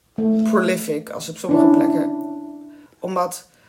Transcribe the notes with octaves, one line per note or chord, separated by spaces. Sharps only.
A3
C#4 D4 E4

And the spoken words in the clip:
prolific als op sommige plekken. Omdat